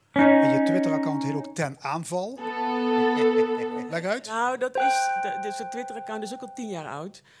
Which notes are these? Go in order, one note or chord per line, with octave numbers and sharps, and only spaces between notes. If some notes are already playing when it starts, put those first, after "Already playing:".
C#4 D#4
B3 A4
C5 G5 F#6